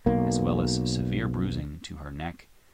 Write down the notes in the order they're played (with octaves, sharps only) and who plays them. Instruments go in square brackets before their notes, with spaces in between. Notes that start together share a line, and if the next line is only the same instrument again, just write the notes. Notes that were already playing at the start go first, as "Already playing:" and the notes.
[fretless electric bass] B1 A#3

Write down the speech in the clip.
as well as severe bruising to her neck